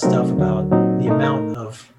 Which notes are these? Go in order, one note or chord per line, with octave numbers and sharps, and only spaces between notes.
C3 F#3 A3 C4 D#4 A#4
D#2 D3 F#3
A#2 F#3 C4 D#4
A2 A3 D#4 A#4
A#4